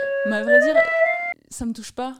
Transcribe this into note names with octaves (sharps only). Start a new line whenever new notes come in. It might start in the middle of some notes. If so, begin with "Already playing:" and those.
Already playing: C#5
D5
D#5
E5
F5